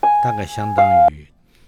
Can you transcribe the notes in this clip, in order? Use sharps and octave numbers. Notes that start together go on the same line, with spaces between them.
G#5
F5